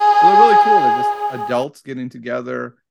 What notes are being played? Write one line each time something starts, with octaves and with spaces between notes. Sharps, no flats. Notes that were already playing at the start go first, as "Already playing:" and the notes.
Already playing: G#4